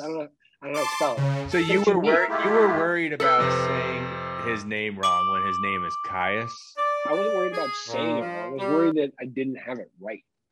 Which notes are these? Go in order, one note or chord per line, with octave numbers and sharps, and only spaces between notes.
A5 C6 D6
C#3
A4
A#4 E5
G#3 A3 E4 F4 G4
A4 B4
F2 C3 C5
D6 D7 F#7
D5
D5
G#4
A#2
F3
G3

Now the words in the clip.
I don't know. I don't know how to spell it. So you were worried. You were worried about saying his name wrong when his name is Caius. I wasn't worried about saying it wrong. I was worried that I didn't have it right.